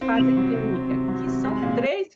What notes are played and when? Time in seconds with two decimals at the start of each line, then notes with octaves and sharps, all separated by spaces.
0.01 C4
0.19 C3
0.37 F#3
0.55 C3
0.73 C4
0.91 C3
1.08 F#3
1.27 C3
1.44 G#3
1.62 A#2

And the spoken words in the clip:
fase clínica, que são três